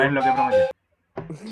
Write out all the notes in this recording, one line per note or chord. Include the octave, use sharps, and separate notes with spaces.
G5
G#5
C5